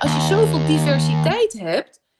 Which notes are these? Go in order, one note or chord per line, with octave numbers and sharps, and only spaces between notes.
D#2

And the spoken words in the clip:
als je zoveel diversiteit hebt,